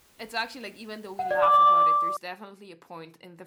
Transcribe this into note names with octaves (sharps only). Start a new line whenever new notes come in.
F#5
D5
D6
D6